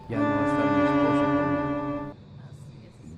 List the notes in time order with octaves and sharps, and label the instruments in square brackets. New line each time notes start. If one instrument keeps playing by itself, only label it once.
[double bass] C#3 D4